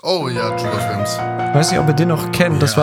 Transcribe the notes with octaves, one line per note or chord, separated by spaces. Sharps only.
F3
A#2 B4
F5
A#2 D#5
F3 F5
F3 D#5
A#2 F#5
F3 F#5
F5
A#2
F#5
A#2
F3
F3
A#2